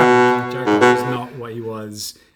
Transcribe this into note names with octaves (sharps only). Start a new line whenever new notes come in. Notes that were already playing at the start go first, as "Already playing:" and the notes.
Already playing: B2
G#2
B2